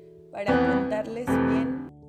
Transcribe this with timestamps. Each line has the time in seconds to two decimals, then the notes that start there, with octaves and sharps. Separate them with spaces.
0.48 F2 E3 B3
1.27 F2 C3 E3 A3